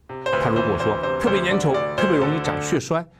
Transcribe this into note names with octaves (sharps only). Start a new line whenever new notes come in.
C3
C5
D2 B4
E3 C5
D2 C5
C3 C5
D2 C5
D3 D5
D2 D5
D2 C5
D3 A4
D3 A4